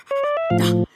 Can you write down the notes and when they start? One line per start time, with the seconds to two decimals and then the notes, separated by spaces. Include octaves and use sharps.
0.11 C#5
0.24 D5
0.37 E5
0.50 A2 F3 F5